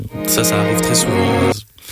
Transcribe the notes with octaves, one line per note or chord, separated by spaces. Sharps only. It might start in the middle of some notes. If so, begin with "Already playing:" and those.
F3 G#3 D#4 A#4
C3 F#3 A#3 C#4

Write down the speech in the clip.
ça, ça arrive très souvent. Hein.